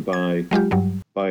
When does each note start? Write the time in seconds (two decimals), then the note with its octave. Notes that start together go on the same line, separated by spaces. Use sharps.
0.13 G#6
0.51 F#3 G#3 F4 G4
0.71 G2 F#3 G3